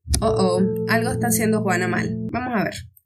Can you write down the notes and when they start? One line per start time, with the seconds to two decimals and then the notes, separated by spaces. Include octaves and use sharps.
0.24 A#2 A4
0.56 F3 A3
0.89 A#2
1.21 F3 A3
1.54 A#2
1.86 F3 A3